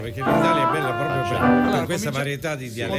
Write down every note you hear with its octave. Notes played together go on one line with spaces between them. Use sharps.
G4
E3 A3 D4 F4
E4
E4
G4
F4
B2 B3 D4 G4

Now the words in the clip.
perché l'Italia Allora, è bella proprio per, facciamolo. per allora, questa varietà di dialetti.